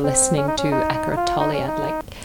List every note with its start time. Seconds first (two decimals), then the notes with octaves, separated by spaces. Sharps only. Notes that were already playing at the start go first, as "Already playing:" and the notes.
0.04 C4
0.37 C#4
0.48 D#4
0.58 C#4
0.72 D#4
0.94 D#4
1.11 D#4
1.17 F4
1.40 D#4
1.53 C#4
1.67 D#4